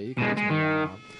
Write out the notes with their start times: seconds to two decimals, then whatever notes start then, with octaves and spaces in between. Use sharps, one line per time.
0.18 B2 G#3
0.37 G#3
0.50 D#3